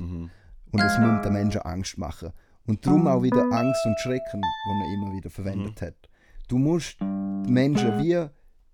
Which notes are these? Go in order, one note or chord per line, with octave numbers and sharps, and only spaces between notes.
F3 G#3 F4 F5 F6 G#6
G#2 E5 D6
F#3
B3
E5
A5
G2
G#3 G#4 F#5